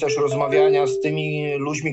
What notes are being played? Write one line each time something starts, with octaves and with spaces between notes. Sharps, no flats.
A4
E5
G4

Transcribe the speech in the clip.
też rozmawiania z tymi ludźmi,